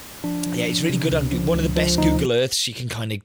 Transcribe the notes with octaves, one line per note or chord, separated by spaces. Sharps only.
F3 D4
F3
F3
C3
C#2
F3
C#2
F3
D2 D#4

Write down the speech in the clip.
Yeah, it's really good on one of the best Google Earths you can kind of